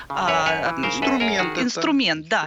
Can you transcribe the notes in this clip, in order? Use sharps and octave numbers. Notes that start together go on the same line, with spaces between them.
C#3
F#2 B4 C#5
F#2 B4 C#5
E3
C#3 A#4 C5
F#2 A4 B4
F#2 G#4 A#4
D#3 F#4 G#4